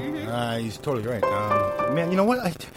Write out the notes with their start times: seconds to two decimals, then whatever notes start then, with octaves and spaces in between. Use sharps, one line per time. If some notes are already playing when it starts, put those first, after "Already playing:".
Already playing: D2 D3 C4 G4
1.23 C5 C6
1.50 D5 D6
1.79 D5 D6